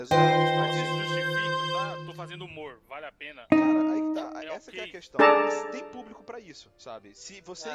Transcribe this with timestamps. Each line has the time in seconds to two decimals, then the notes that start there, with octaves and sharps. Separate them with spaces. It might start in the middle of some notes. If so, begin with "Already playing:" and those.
0.11 D#3 F4 B4 C5 D#5 G5
3.52 D#4
5.19 D4 G#4 A4 D5 A5 A#5